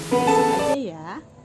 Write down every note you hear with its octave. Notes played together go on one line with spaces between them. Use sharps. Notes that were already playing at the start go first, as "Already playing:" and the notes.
Already playing: C#3 E3 E4
B3 B4
A4 A5
D5